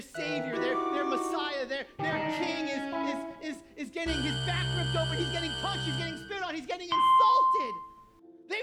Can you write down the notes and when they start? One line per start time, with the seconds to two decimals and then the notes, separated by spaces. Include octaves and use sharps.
0.15 D#3 E3 E5 F#6
0.53 D#4 E4 F#4 G4 B4
0.71 D6
1.99 D#3 E3 G4
2.13 D4 D#4
2.40 C#4
2.92 E4
4.06 C2 F#6 G6
6.92 C6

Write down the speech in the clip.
savior, their, their Messiah, their, their king is, is, is, is getting his back ripped open, he's getting punched, he's getting spit on, he's getting insulted. They